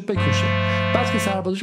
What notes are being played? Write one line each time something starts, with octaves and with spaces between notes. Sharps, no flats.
G2 F3 A3